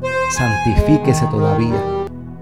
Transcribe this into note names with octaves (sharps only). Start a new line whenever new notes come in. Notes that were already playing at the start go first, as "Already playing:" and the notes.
C5
G#5
G#3
D#3
D#3
G3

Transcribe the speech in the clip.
santifíquese todavía.